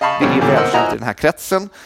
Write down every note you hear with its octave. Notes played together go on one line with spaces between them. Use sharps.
D#5 F5 A5 B5 C#6
F2 B2 D3 G3 C4 C#4
E2 A#2 D3 G3
A#4 C5 D#5 F#5 E6
E4 F#4 D#5 G#5 A#5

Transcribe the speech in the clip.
Det är välkänt i den här kretsen